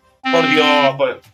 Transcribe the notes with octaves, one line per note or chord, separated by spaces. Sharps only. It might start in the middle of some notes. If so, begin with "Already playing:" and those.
C4